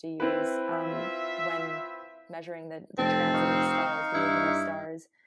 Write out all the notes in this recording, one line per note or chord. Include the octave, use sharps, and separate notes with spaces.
C4 E4 B4
F4 E5
F1 C4 A4
D#4 F5 C#6
G2 E4